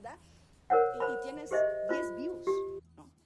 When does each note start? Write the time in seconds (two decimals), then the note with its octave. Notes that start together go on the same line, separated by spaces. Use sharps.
0.70 A#4 C5 C#5 F#5
1.00 C5 B5
1.51 G4 G#4 C5 D#5 E5
1.89 F4 C5
2.47 G4